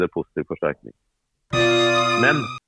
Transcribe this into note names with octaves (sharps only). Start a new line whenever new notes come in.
B2 F4 D5 D#6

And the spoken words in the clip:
det positiv forsterkning. Men